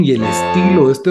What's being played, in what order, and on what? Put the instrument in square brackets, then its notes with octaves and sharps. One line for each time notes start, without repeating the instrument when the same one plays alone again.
[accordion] F2 F3 [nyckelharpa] C#5 A5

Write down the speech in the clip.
y el estilo de este